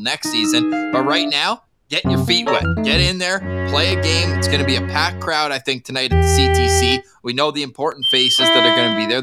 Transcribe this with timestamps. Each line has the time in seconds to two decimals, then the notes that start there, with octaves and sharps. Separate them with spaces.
0.24 D#4
0.44 E6
0.56 G#4
0.72 F5
0.93 D4
1.10 E5
2.05 F#2 C3
2.28 A#3
2.46 A4 C#5 D5 A#5 E6
2.61 F2 E3 F6
2.77 A3 D#4
2.93 C2 C#3
3.39 F#2 C#4
6.11 E2 G4
8.03 G7
8.39 E4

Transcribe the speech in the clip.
next season. But right now, get your feet wet, get in there, play a game. It's going to be a packed crowd, I think, tonight at the CTC. We know the important faces that are going to be there.